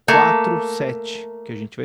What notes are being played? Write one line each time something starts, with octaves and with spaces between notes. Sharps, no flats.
A3 A#3